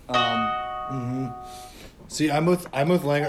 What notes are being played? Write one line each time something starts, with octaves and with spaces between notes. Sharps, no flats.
F#4 D#5